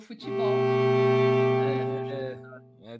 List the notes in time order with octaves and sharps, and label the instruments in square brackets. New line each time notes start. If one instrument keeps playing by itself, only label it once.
[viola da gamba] B2 A3 G4